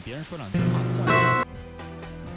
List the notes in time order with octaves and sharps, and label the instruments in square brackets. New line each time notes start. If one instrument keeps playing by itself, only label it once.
[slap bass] B2 F3
[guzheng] F#4 C5 E5